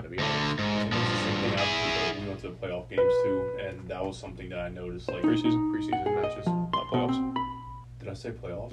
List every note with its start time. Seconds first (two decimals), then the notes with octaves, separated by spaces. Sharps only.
0.19 D2 D3
0.59 G#2
0.93 G2 F3
1.58 E4 G#4
2.98 B4
5.09 C5
5.24 D#4
5.45 D#4
5.93 F#5
6.06 G#4
6.24 D#5
6.46 F3
6.73 C6
6.94 B2
7.09 C4
7.36 B5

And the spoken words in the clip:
to be honest. Like, And it was the same thing out because the we went to the playoff games too, and that was something that I noticed. Like, Preseason, preseason matches. not playoffs. did I say playoffs?